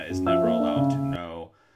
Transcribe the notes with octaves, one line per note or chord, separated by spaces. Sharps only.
F#2
F3 E5 E6
A#3
D4
C#3
C#3